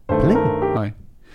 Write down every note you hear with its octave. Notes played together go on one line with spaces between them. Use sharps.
G2 D#3 A3 C5
A#4
G4